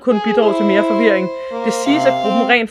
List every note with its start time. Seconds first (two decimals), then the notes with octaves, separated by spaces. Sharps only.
0.11 G#4
0.42 E4 C5
1.52 A#3
1.86 C3 F5
2.22 C4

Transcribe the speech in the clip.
kun bidrog til mere forvirring. Det siges, at gruppen rent